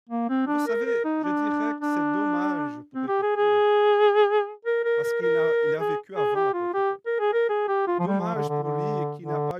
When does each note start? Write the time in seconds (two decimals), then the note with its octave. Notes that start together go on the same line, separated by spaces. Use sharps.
0.09 A#3
0.29 C4
0.47 D4
0.67 A#4
0.85 A#4
1.05 D#4
1.24 D4
1.81 D4
2.95 C4
3.08 G4
3.23 G#4
3.37 G#4
4.65 A#4
4.84 A#4
5.03 A#4
5.22 A#4
5.79 G#4
6.16 G#4
6.35 G4
6.54 F4
6.74 G4
7.06 A#4
7.20 G#4
7.33 A#4
7.49 G#4
7.68 G4
7.88 F4
7.99 F3
8.07 G3
8.20 F3
8.35 D3
8.49 D3
8.63 D3
9.20 D3